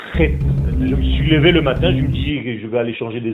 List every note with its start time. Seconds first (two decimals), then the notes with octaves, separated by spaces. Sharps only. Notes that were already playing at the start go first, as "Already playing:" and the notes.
0.14 C#2
0.41 C#3
0.58 D2
0.72 C4
0.87 C2
1.13 C#3
1.49 D#3
1.76 C3
2.01 E2
2.13 D2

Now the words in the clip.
Je me suis levé le matin, je me dis que je vais aller changer des